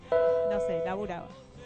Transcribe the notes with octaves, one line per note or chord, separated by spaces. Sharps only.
B4 E5